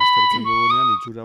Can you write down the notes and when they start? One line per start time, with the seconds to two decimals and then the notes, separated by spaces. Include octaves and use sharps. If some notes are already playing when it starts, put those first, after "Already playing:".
Already playing: B5
0.45 C#6
0.70 D#6